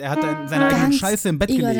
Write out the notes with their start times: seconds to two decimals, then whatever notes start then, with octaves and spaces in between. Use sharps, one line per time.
0.16 D#4
0.54 C#4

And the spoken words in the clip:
Er hat in seiner eigenen Scheiße im Bett Igor, gelegen.